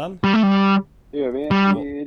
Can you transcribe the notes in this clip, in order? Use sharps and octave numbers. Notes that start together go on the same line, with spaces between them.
G3
A3
G3
G3